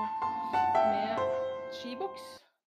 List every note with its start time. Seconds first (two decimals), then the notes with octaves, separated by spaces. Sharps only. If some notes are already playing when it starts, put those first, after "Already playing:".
Already playing: A5 C6
0.22 A5 C6
0.53 F#5 A5
0.75 E5 G5
1.17 C5